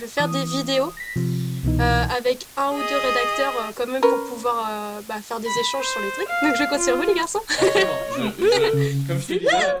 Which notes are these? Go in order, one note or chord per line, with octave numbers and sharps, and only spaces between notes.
E3 D#6
A#6 B6
C3 F3
C2 B2 E3 D#4
G#4 D#5
C#4 A#4 B4
B5
C5
F5
F4
C#5 D#5
C#3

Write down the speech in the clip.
vais faire des vidéos euh, avec un ou deux rédacteurs euh, quand même pour pouvoir euh, bah, faire des échanges sur les trucs. Donc je compte sur vous les garçons. Comme je te